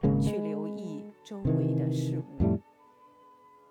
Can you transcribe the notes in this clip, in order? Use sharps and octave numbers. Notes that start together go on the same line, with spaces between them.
G#1 C#3 G#3 A#3
G#3
C3 D#3 E3
F2 A2 G3 A3